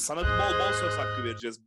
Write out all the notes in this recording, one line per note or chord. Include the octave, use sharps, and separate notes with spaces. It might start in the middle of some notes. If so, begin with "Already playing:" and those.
D#2 G#2 G#4 C5 D#5 F#6